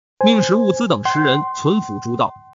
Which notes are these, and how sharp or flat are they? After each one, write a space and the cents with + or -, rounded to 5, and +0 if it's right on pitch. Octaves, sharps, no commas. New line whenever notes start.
C5 +0 G#5 +0
F#5 +45 C6 +0